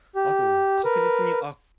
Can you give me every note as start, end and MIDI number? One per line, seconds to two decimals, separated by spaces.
0.15 0.81 67
0.84 1.39 70
0.84 1.39 71